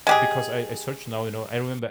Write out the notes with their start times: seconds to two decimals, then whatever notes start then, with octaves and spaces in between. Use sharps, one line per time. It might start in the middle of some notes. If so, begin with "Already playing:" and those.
0.07 G#3 G4 G#4